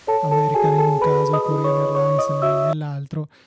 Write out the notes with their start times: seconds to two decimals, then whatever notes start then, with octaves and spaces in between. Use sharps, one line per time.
0.07 A4 C#5 A5
0.31 A4 A5
0.54 F#4 G#4 G#5
0.78 A4 A5
1.01 G#4 B4 B5
1.33 D#5 D#6
1.48 E4
1.64 C#5 C#6
1.95 C#5 C#6
2.18 D#5 D#6
2.42 F#4 E5 E6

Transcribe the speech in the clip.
American in un caso e Korean Airlines nel, nell'altro.